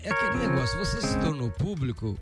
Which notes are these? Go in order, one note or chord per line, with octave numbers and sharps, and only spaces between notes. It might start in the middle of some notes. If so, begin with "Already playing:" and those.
A#4 C#5
C#3 F3 C4
C#3 G#3 C4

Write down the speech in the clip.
É, é aquele negócio, você se tornou público,